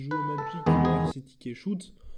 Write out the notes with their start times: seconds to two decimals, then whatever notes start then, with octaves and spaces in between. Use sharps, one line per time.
0.11 B4
0.38 A4
0.66 E2 D#3 G#3 B3 G#4
0.85 G#4